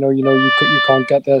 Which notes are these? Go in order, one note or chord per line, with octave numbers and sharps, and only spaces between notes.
D5